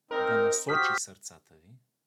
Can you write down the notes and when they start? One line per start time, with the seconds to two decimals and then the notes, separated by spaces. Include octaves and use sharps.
0.11 C4 D#4 A#4
0.69 F#4 G4 C5 D6 D#6 F6 B6